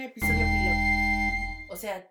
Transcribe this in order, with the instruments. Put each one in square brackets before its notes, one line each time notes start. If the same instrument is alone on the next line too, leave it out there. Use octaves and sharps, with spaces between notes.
[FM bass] E1 [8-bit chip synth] G#3 D#4 G5 [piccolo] C7